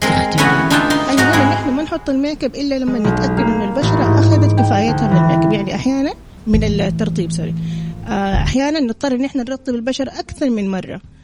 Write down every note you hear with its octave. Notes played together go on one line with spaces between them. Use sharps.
G#3 C4 A#4
E3 A3 B3 C#4 E4 F#4
D4 D#4 F4 E5 G5 A5
D#4 C6
G#2 D#4 F#4 D#5 A#5
G#3 C4 E4
G#3
B1
A#3
A1
G#2
D6
G5
D2
E3
A1 E3
D#1 D3